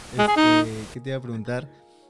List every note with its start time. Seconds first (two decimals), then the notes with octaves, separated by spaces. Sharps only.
0.19 G#3
0.27 G#4
0.36 D#4